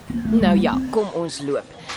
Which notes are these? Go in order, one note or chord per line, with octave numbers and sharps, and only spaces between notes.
A#3
A3
G3
A#3
C4